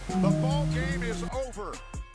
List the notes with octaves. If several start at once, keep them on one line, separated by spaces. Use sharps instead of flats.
F#3
D#3
F3
F3